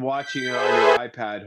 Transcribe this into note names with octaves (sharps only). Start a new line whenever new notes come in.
G6 B6
G#4 A4 B4 C5 E5 G#5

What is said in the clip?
watching it on your iPad